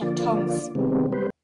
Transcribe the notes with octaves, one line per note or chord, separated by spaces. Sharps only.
D3 F3 A#3 F4 D5
C3 D#3 G3 G#3 B3 C4
G3 B4 C5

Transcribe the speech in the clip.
habe Tongs.